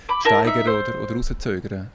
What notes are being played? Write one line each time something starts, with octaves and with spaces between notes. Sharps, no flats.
B5 D6
E4 A#4 A5
D#4 E5
C5